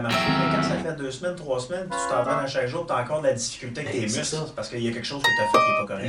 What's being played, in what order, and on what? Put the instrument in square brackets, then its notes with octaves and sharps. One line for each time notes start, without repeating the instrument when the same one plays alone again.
[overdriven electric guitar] E2 F#3 [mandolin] G4 A#4 E5
[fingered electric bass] D#3 C4
[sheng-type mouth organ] C#4 F4 F5 [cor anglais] B4
[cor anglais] C#4
[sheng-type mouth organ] A#3 C#4 G#4 [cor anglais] E5
[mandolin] A#5
[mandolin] D#5 [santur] D6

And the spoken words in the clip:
marcher, mais quand ça fait deux semaines, trois semaines, puis tu t'entraînes à chaque jour, tu as encore de la difficulté avec Ben, tes c'est muscles, parce qu'il y a quelque chose que tu as fait qui n'est pas correct.